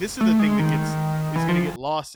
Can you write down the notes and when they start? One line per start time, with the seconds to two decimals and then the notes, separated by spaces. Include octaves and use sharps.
0.21 A3
0.39 G#3
0.59 D#3
1.36 E3
1.49 F3